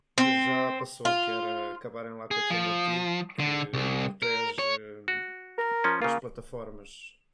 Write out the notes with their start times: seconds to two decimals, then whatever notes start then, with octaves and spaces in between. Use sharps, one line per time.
0.18 C4
1.05 F4
2.31 G#4
2.50 F3
3.39 D3
3.74 C2
4.23 A#4
4.59 C#5
5.08 F#4
5.58 A#4
5.84 F3 C#4
6.02 C#3 A#3 F4